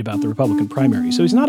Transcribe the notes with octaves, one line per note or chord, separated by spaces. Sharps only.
D4
D4
C#4
B3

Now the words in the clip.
about the Republican primary. So he's not